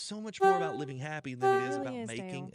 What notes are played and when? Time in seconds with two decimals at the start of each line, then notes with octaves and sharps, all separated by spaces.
0.42 G4
1.42 G4